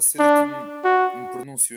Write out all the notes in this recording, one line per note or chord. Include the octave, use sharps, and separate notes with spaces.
D4
F#4